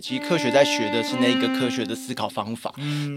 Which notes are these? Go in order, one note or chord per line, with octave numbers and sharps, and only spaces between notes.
D4
C4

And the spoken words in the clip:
其实，科学在学的是那个科学的思考方法。嗯。